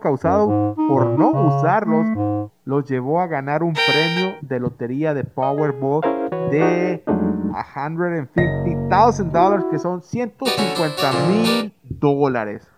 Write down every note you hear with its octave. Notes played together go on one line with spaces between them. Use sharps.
F#2
G#2
D#4
A#2
D#4
C#3
A3
G#2
A#4 G5
D#5
G#4
C#4 E4 G#4 A#4 C5 F5
E3 F#4 B4 C#5
D#4 F#4 G4 A4 D5
F2 F#3 G#3 A3 D4 D#4
F#1 A#3 D#5 A#6
E4 F#4
D#4 F#4 G4 B4 D5 D#5
D3 A3 C#4 E4 F#4
D4 E4 C5
F#4 C#5 D5 E5
F2 A#2 D3 D4
D4 D#4 G4 A#4 B4 D5